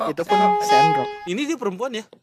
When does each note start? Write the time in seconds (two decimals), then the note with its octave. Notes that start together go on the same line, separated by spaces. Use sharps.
0.30 G#4
0.70 G#4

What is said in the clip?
Itu pun Sandrock. Ini dia perempuan ya?